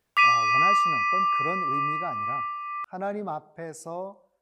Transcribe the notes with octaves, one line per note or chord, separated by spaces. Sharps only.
D6 B6 D#7